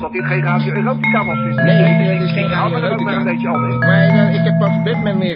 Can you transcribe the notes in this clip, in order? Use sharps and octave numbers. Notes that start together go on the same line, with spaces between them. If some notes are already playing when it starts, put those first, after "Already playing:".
Already playing: A#3
D3
A3
A3
A3
C3
E3
A3
C3
C3
A#3
A#3
A#3
B2
E3
A3
E3
A3
G#3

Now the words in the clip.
dat dit geen radio erotica was. meneer Nee, T. Dus is geen radio er erotica. aan. Maar ik heb pas Batman meer